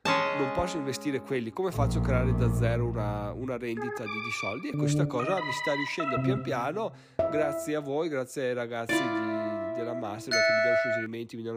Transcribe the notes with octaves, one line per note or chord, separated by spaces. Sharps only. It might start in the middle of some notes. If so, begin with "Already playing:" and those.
G#3 C#4 D#5 A5
A#1 A2
G#4
D6
D3
D#5
B5
E5
C3
E5
E4 F4 D5
E5
E5 F#6 A6 C#7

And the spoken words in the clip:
non posso investire quelli, come faccio a creare da zero una, una rendita di, di, soldi? E questa cosa mi sta riuscendo pian piano, grazie a voi, grazie ai ragazzi di, della Mastermind che mi danno suggerimenti, mi danno